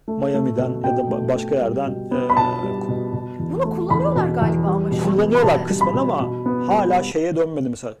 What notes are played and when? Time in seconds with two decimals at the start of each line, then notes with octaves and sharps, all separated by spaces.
0.08 A3
0.34 A3
0.58 B2
0.84 B2 G5
1.10 A3
1.35 A3
1.61 G3
1.86 B2
2.11 B3
2.30 B5
2.37 B2 A5
2.63 G3
2.88 B2
3.13 B2
3.39 E2
3.65 A3
3.90 E2 B5
4.15 B2
4.41 E2
4.66 G3
4.92 B2
5.18 B3
5.35 B5
5.43 B2 A5
5.69 G3
5.81 B5
5.93 B2
6.20 B2
6.46 B3
6.70 G3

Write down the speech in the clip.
Miami'den ya da ba- başka yerden e, Bunu kullanıyorlar galiba ama şu an, kullanıyorlar mi? kısmen ama hala şeye dönmedi mesela.